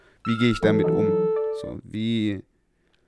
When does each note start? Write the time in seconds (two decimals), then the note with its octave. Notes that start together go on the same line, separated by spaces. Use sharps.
0.25 E6 F6
0.63 E3 F#3 A4
0.84 E3 F#3 D#4
1.36 D5